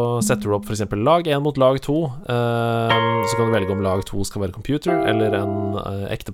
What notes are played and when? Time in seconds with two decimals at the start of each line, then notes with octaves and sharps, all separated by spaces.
0.21 G#3
2.90 A#4 C#5 C6
4.88 E4 G4 E5 F5